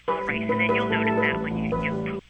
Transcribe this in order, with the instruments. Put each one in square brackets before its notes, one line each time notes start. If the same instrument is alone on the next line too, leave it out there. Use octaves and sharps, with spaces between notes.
[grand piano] G3 [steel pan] B4
[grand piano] A2
[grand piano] A2 [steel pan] B4
[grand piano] G3 [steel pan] B4
[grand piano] A2 [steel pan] A4
[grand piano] G3 [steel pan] A4
[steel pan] B4
[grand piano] A1
A1
[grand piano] A1 [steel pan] B4
[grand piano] G3